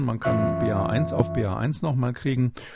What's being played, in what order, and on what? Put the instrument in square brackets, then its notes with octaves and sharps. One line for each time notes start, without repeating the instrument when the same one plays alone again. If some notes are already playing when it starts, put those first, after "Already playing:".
[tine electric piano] F#2 E3 F4 E5 C#6 F#6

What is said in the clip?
Man kann BA1 auf BA1 nochmal kriegen